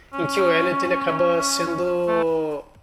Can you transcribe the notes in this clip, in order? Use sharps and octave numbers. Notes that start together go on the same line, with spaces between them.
C#4
A3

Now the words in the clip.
em que o Elliot ele acaba sendo